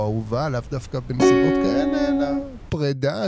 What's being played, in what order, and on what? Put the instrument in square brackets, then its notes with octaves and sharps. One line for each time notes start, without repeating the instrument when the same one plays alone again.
[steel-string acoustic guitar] C#4 F#4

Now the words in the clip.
אהובה, לאו דווקא בנסיבות כאלה, אלא פרידה,